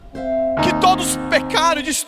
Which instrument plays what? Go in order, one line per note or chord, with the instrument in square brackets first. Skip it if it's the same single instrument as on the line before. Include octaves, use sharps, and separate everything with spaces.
[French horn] C4 [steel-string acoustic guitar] C5 E5 F5
[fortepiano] D#2 D#4